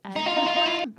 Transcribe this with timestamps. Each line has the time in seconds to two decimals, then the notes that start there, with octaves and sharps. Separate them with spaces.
0.16 D#4
0.26 F4
0.36 D#4
0.46 F4
0.56 D#4
0.66 F4